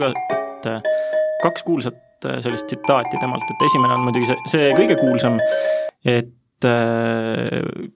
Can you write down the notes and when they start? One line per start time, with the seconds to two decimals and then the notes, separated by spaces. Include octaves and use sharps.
0.02 G#5
0.15 F#5
0.30 C#4 G#4 C#5 E5
0.85 D#5
1.13 D#5
1.40 E5
2.50 D#4 G#4 C#5
2.84 A5
2.94 G#5
3.05 F#5
3.16 A5
3.23 G#5
3.41 A5
3.60 C6
3.79 C6
3.97 A5
4.15 G#5
4.22 A5
4.30 G#5
4.63 C#5
4.70 C#4 E4 G#4 D#5
4.88 C#5
4.98 D#5
5.07 C#5
5.25 E5
5.39 D#5
5.52 C#5
5.65 D#5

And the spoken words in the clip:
ka, et äh, kaks kuulsat sellist tsitaati temalt, et esimene on muidugi see, see kõige kuulsam, et